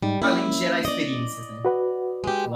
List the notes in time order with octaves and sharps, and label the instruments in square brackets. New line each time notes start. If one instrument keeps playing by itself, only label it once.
[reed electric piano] G#2 D#4 [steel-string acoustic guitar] G3
[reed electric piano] A#3 C#4 [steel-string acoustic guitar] E4
[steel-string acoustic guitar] D5 D#5
[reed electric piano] F#4 B4 F#5
[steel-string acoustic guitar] G#3 G4